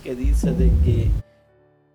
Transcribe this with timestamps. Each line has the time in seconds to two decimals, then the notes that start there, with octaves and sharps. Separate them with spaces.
0.24 G#1
0.43 E3
0.59 A#1
0.72 D2
0.88 G#2
1.07 G1